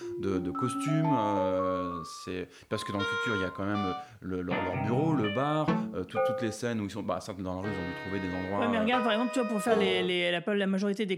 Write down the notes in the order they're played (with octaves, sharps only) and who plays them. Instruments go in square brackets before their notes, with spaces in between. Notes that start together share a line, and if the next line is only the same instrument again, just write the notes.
[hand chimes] F4
C#4
E6
C#4
E5
A5
C#5
C#6
D6
[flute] C6
[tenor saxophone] A#4
[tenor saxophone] D5 [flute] F#5
[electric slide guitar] F#3 A#3 D4 D#4 F4
G2 C3 D#3
D5
[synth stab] E3 F#3 A3
[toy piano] A4 C5 G5
[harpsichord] C#2 [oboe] D#4
[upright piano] B4 D#6 [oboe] D#5
[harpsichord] A1 F#2 A3